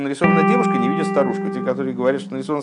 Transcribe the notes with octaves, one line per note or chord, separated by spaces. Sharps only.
F3 G3 G4